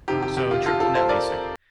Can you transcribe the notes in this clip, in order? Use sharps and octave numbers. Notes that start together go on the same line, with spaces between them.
F2 C3 D#3 G4
G4
G4
F4
F4 A4
F4 A4
A4 C5
A#4 D5